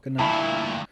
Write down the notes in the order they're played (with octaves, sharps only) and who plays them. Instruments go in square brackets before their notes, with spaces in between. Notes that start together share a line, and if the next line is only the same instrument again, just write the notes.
[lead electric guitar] D2 G2 [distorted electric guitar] A#2 [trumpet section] E4 [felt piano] A5 B5